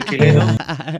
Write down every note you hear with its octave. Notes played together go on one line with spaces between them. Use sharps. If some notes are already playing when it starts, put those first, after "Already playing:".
A2 D3 A3